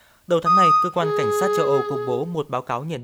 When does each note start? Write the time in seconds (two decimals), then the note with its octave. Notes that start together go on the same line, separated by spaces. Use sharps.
0.46 D#6
1.01 G#4